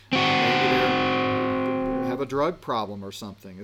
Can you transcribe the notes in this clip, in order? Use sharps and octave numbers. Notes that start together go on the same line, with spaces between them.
C4 F#4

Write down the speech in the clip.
Uh, maybe they're you have a drug problem or something.